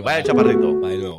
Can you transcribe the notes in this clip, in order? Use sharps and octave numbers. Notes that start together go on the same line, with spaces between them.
G#4
B3
A3
F#4